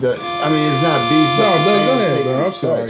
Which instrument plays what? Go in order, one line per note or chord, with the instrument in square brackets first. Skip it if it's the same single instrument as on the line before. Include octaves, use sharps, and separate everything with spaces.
[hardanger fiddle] F4 D6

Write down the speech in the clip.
the, I mean it's not beef, but No, no, go ahead, bro. I'm sorry.